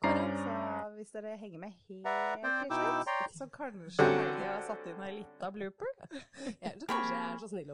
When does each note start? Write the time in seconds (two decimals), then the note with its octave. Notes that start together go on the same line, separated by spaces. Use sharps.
0.04 G2 C#4 C5 D5 A#5 C7
2.05 B4 D5 E5 F#5 A#5
2.43 C4 C5 D5 G5
2.70 B2 D#4 E4 G5 D6 E6
3.07 C#5 D5 G5 A#5 C6
3.99 D3 G3 C4 C#4 F#4
6.89 A#3 C4 G4 G#4 B5 C#6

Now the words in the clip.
går an. Så hvis dere henger med helt til slutt, så kanskje Heidi har satt inn ei lita blooper. Jeg så kanskje jeg er så snill